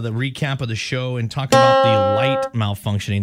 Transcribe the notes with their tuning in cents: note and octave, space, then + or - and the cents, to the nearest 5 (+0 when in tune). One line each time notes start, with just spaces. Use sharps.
C4 +40